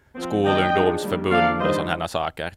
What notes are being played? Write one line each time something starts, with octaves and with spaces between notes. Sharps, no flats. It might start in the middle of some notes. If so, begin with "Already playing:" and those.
F3 C4
D#3 A#3 D4 D#5 G5
F3 G#3 D4
D#3 G3 A#3 D4
D3 F3 A#3 D4 D5 F5
D#3 G3 D4 C5 D#5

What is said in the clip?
skolungdomsförbund och sådana här saker.